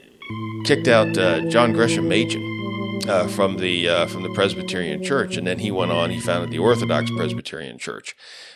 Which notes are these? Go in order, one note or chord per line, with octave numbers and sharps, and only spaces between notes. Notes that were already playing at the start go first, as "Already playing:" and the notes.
C#6
A2 C6
B5
E3
A5
E3 A5
A5
A2
B5
A2 C6
G3
A2
A2
F#3
F#3
F#3
A#2
A#2 B5
A#5
B5
A#2
B5
A#2 C6
C#6
F#3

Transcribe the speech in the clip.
kicked out uh, John Gresham Machen uh, from the uh, from the Presbyterian Church, and then he went on. He founded the Orthodox Presbyterian Church.